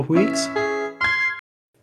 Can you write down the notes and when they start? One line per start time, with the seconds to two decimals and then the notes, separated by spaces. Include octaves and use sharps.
0.14 E3 C#4 E5
0.56 G#4
1.01 C6 F6 G#6 C7